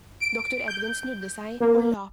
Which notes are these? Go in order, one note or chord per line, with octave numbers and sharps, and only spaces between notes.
D7
G6
A#3